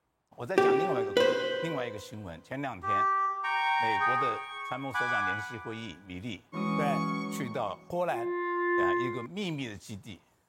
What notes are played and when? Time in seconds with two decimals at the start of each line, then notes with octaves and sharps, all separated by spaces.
0.58 G4
1.17 B4 C5
2.83 G4
3.44 G5 A#5 C#6
4.00 G#4 G5
4.18 C#6
4.94 F#5 G#5 B5 D6
6.53 F#2 E3 G#3 C#4 C#6 D#6
8.09 F4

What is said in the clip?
我再讲另外一个另外一个新闻，前两天美国的参谋首长联席会议，米利对。去到波兰，啊一个秘密的基地，